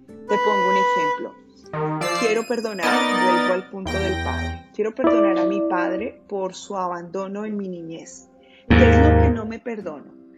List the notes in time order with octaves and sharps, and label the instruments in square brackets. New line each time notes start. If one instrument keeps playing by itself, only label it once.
[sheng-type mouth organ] B4
[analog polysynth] D#3
F3 D5 E6 C7
D#7
B3 D#4 A#4 D5 D#5 A6
E2 G5 A#6
[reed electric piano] E4 D5
[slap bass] D#2 G#2 [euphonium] A#3